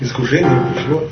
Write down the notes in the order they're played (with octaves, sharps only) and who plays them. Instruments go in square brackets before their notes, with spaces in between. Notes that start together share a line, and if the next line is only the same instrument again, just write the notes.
[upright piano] F2 C#3 F#3 F4 G4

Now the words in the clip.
искушение пришло